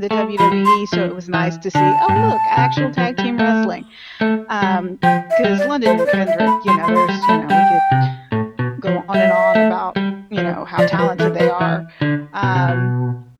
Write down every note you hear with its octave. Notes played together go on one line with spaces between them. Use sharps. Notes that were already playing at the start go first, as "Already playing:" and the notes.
A3
F3 B5
G3
C6
F3
E3
D3 A5
G2
A2
C3
D3
F3
G3
A3
A3
G3
F3 G5
E5
G3
D5
A3 C5
C5
D5
G3
E5
A3
B5
G3 C6
C6
A3
C6
G3
B5
A3
G3 G5
C3
A2
B2
F3
G3 E5
A3
G3
F3
F3 D5
E3
F3 B4
E3 A4
F3 B4
E3
D3
B2
C3
B2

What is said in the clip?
the WWE, so it was nice to see oh look, actual tag team wrestling. Um cuz London and Kendrick, you know, there's, you know, we could go on and on about, you know, how talented they are. Um